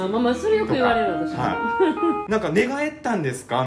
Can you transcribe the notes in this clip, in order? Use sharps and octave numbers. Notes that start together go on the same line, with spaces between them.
G#2
E3
A2
F5
D#4
F#2
A#4
G#4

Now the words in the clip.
あまあまあそれよく言われる私も、はい、なんか寝返ったんですか？